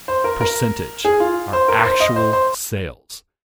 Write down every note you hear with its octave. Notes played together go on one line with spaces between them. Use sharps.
C5
A#4
A#4
G#4
F4
C5
A#4
A#4
C5
D#5
C5
C5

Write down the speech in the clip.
percentage, our actual sales?